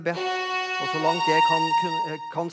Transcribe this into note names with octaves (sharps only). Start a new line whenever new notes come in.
F#4
A#5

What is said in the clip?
bedt, og så langt jeg kan, kan